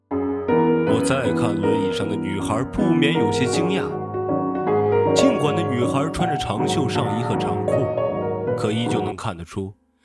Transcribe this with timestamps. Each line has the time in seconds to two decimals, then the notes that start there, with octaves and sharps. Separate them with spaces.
0.11 F#2 G#4
0.48 E3 B3 A#4
0.87 F#2 B4
1.25 E3 B3 B4
1.63 F#2 A#4
2.01 E3 B3
2.40 F#2
2.78 E3 B3
3.15 G#2 A#4
3.46 F#4
3.53 D#3 F#3 C#4 G#4
3.91 G#2 F#4
4.14 F#4
4.29 D#3 F#3 C#4
4.55 F#4
4.67 G#2 G#4
4.92 A#4
5.05 D#3 F#3 C#4
5.18 C#5
5.44 G#2
5.82 D#3 F#3 C#4
6.19 A#1 F#5
6.57 G#2 D#3 F#3
6.95 A#1
7.33 G#2 D#3 F#3
7.68 C#5
7.72 A#1 D#5
7.97 C#5
8.10 G#2 D#3 F#3
8.22 A#4
8.47 A#1 B4
8.86 G#2 D#3 F#3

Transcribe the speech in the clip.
我再看轮椅上的女孩，不免有些惊讶。尽管那女孩穿着长袖上衣和长裤，可依旧能看得出。